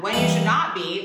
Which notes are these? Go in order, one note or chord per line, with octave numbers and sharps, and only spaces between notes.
E3 G3 A#3 D#4 B5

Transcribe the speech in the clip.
when you should not be.